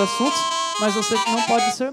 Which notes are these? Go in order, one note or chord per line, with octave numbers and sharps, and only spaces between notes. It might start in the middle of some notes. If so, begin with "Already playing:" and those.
Already playing: A#3 C6
F4
E4
E4
G#4
G4
G#4
G4 B5
F4 A#5
E4 A5
F4 G5
G#4 F#5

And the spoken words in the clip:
assuntos, mas você não pode ser